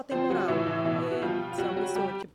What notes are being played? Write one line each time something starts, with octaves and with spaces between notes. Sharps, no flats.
F3 C4 C5
F#3 F#4
A2 E3 E4
E3 E4
B2 E3 E4
F#4
F3 G3 F4
F4
F#3 G3 F#4
F#3 F#4
G3 G4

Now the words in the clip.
atemporal. É, se uma pessoa, tipo,